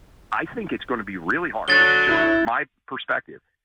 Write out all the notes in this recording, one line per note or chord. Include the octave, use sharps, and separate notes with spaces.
D3 F#3 F#6 A6 G7
E4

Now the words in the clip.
I think it's going to be really hard. This is just my perspective.